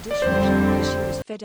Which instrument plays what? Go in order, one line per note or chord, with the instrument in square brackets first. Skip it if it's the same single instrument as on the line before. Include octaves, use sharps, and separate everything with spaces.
[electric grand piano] D5
[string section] F2 D3 G3 C4 [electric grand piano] C5